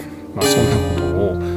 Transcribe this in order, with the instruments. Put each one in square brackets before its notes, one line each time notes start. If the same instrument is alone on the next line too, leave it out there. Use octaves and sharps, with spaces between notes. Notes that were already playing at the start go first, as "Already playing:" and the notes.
[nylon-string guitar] C#3 D4 [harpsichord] G#4 D5 G5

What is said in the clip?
まあ、そんなことを